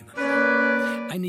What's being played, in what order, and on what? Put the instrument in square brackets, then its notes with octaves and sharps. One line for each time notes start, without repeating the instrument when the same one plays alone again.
[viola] A#3 D5 [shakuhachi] C#4 [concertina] B4